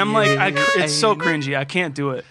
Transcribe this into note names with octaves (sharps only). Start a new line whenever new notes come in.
D#5
C#5
B4